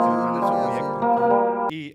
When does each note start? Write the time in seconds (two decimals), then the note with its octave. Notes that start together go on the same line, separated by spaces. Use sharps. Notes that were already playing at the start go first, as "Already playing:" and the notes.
Already playing: F3 G#3 A#3
0.42 G3
1.02 A#3
1.16 A#3
1.30 G3